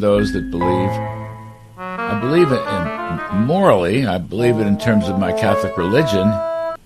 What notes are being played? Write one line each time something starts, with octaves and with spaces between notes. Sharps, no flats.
G1 C4 G#6
A2 C5 G#5 A5 B5
F#3
A#3
E4
G#4
C#5
D4
A3
F4
D#4
G#3
D#3
A3
C4
A3
C#5
B4
E4